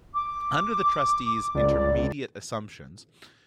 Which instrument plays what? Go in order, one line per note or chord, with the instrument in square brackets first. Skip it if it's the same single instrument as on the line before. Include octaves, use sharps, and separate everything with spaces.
[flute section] D6
[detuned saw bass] C#2 [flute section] D5